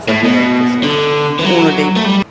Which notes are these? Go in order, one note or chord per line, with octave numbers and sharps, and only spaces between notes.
A2
B2
D3
E3
F#3
A3
G3